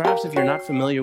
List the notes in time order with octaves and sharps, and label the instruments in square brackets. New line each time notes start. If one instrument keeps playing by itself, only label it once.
[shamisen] G4 A#4 [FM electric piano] F5
[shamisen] F#4 [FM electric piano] C#5 G5 C7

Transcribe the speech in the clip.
perhaps if you're not familiar